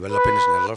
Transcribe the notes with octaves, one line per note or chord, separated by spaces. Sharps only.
B4